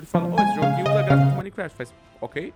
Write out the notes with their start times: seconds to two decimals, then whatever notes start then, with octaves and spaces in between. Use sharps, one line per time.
0.15 F3
0.38 G#3 G#5
0.62 C#3 F5
0.86 C#3 D#5
1.10 C#3 F5